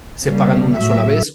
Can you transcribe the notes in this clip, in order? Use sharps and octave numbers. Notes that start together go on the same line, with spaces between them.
C#3 G3 A#3
A2 F#3 E5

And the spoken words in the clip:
se pagan una sola vez